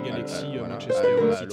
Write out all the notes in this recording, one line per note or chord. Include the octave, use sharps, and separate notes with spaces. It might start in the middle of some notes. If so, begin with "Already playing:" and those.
Already playing: D3 G3 C4
C5
B4
D3 F#3 A3 A#4